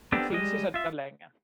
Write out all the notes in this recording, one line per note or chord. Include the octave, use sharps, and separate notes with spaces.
B3 C4 D4 G4 A4
G3 G#3 D#5
F4 E5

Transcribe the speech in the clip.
Den finns ju sedan länge.